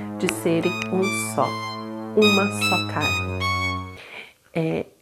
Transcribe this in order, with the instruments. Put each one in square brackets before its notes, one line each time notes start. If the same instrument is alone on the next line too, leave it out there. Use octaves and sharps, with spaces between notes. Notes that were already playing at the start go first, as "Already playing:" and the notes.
Already playing: [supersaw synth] G#2
A2
[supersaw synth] A2 [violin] D#6
[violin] D6
C6
[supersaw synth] G#2 [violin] D#6
[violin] E6
[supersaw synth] F#2 [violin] D#6
[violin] C#6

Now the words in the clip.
de serem um só, uma só carne. É,